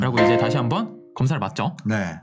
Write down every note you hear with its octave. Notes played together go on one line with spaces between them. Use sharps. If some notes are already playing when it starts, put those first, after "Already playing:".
D4 F4 C5 D#5 F5